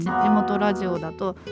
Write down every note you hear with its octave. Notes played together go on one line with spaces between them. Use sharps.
G#3 A#3 B3 F#4